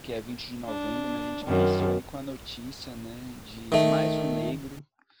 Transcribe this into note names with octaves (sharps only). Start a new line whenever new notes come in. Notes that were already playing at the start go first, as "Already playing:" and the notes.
D4
F#2 D#3
D#3 A3